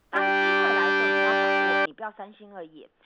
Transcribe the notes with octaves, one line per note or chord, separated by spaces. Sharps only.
G3 D4 G4 D5 G5